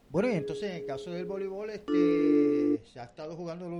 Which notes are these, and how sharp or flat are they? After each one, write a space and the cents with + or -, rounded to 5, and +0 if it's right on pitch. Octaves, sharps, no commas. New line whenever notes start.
D4 -30 G#4 +0
D4 +0 F4 -25 A4 -10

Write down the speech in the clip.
Bueno, y entonces en el caso del voleibol, este, se ha estado jugando en los